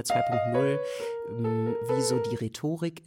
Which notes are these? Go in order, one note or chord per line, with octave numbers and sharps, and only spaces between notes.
D#5 F5
D#5 F5
B4 C#5
A#4
A4
A#4
A4 B4
A#4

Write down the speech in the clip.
2.0, ähm, wie so die Rhetorik